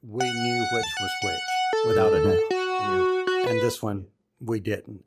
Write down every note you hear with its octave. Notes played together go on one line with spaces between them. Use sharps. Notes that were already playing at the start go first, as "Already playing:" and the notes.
F#5
A5
F#5
F#5
F#5
A4
F#4
F#4
B4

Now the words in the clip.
We knew which was which without mm-hmm. a doubt. Yeah. And this one we didn't.